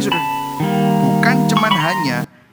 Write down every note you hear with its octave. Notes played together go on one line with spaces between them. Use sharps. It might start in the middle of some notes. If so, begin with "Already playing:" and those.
Already playing: C#3 F#3 B3
A5 B5
D#3 G3 A#3
C#6
B5 C#6
A#5 C6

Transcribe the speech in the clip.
saudara. Bukan cuman hanya